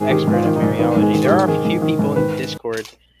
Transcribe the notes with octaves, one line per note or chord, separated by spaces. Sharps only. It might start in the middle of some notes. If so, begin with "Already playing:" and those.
Already playing: G#2 D#3 G#4
D#3 G4
G#2
F4
D#3
D#4
G#2
D#3 B3
G#2
G#3
D#3
G4
G#2
D#3 G#4
G#2
D#3
G#2
D#3 B4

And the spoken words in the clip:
expert at Mariology. There are a few people in the Discord